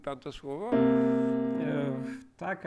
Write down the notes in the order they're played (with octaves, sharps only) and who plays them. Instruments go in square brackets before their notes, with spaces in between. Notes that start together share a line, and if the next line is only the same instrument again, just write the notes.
[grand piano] C3 A#3